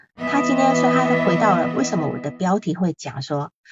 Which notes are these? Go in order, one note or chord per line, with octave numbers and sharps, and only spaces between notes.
E3 B3 D#5 E5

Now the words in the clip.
他今天说他回到了，为什么我的标题会讲说